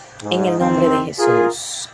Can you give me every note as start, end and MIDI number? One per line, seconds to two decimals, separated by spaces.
0.23 0.56 44
0.60 1.03 40
0.60 1.03 51
0.60 1.03 60
1.19 1.49 65
1.19 1.49 68
1.19 1.49 70